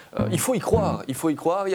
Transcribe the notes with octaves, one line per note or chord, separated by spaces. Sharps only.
A2 G#3 C4
F#2 E3 A3 C#4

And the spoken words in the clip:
Euh, il faut y croire, il faut y croire. Il y